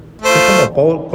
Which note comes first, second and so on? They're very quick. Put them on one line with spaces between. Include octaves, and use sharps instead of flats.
A3 C5 F4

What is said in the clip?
Usted es como